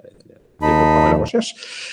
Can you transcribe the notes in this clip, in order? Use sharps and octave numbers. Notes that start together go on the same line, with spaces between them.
D#2 D#4 A5 B5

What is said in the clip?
développement et la recherche.